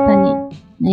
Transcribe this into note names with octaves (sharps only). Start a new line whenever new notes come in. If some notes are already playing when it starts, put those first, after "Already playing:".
Already playing: C#4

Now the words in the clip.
tá nele, né?